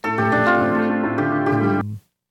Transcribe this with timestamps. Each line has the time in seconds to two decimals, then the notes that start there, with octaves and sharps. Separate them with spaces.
0.04 A2 A4
0.18 A3 G4
0.32 A3 D4
0.46 C4 F4
0.60 C4
0.75 A3
0.89 A3
1.04 A2
1.17 D3 G4
1.32 D3
1.46 D3 G4
1.60 G3